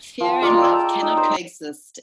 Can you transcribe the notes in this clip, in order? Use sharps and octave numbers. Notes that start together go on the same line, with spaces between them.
F3 G5
G#3 F4 D5 A#5
G5 E6
D#4
C5